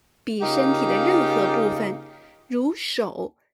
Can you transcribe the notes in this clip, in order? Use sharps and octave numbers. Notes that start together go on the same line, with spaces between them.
C#3 A#3 D#4 F4 G4